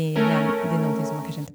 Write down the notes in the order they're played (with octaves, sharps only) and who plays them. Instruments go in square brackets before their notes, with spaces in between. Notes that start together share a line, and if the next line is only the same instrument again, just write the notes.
[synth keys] A3 C#4 A#4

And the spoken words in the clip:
är, gärna, det är någonting som man kanske inte